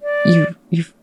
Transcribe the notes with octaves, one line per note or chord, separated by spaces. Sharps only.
D5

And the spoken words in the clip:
you you